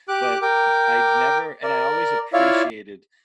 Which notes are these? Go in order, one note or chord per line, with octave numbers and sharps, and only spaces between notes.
G4 D6 F#6
A#4 G5 D6
A#4 D5
E4 F4 C#5 D5 E5 F5